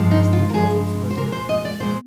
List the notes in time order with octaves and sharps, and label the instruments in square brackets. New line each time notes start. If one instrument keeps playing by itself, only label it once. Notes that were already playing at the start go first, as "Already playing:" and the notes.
Already playing: [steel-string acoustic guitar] G2 F3 G#3
D#4
F4
A#4
G2 F3 G#3 G#4
C5
A#2 A#4
G#3
C5
D#5
D5
A#2 G#3 C5